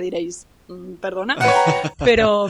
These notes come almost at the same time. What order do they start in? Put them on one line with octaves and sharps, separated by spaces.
F#5 B4 C#5 G5 A#5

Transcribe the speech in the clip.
diréis, "Mm, perdona, pero,